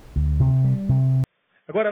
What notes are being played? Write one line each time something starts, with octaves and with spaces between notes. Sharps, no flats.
D2
C3
G3
C3